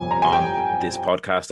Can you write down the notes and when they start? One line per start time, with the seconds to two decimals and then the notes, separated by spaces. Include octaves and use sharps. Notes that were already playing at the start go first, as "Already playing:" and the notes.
Already playing: G1 F2 C3 F3 G#5
0.11 A#5
0.22 G#5
0.33 G5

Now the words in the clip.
on this podcast.